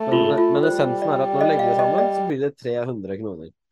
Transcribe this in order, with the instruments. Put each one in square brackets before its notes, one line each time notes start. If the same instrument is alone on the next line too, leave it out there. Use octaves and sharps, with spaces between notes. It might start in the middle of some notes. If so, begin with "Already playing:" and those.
Already playing: [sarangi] A3
[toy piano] F4
F4
[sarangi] G3 [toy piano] C5
[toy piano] D5
D#5
F5
D#5
D5